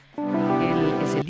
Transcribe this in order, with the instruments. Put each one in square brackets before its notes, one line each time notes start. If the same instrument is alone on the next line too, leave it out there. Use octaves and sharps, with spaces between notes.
[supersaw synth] C3 G3 B3 [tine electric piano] D4
[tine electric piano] E4
G4